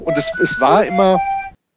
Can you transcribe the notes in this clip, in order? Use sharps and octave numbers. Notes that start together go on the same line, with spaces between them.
E5
F#6
G#4
F5
G5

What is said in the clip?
Und es, es war immer